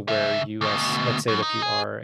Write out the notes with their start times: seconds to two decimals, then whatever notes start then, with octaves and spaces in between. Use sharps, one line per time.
0.08 C#3 E5
0.61 D2 B2
1.28 F#2
1.43 D#4
1.62 G#4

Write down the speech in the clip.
where you, as let's say that you are